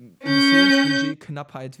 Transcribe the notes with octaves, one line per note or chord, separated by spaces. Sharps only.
C#4 G6